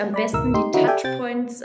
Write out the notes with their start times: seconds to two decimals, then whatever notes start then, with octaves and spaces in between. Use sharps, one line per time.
0.14 D5 B5
0.33 C#2 G#2 B2 D#3 A#4 E6
0.54 D#4 G4 C6
0.74 D3 D#3 F#3 D#4 E4 F#4
0.87 G4 A4 D5 E5 G5 G#5
1.04 C3 C4 G5 A6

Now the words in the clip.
am besten die Touchpoints,